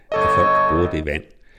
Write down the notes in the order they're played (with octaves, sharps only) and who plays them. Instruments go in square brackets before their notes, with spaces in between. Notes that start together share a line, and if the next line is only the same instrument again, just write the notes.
[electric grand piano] G1 A4 D#5 [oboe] C#5